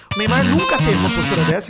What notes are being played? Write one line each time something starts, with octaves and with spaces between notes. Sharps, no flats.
D5
E2
F#2
C5
D#3
F#2
A#3
C#3
E2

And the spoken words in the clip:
O Neymar nunca teve uma postura dessa.